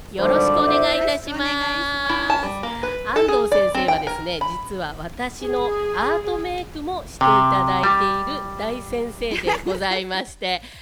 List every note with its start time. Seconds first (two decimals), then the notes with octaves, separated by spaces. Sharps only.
0.18 G#1 D3 F3 G3 D5
0.67 E4 C5 E5
2.09 E4
2.30 A5
2.43 G3
2.63 A#3
2.83 B4
3.16 A4
3.28 G#4
3.52 D5
3.75 C4
3.88 G5
4.07 A#4
4.41 B5
5.45 G#4
7.21 C3
7.83 G3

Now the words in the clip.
よろしくお願いいたします。安藤先生はですね実は私のアートメイクもしていただいている大先生でございまして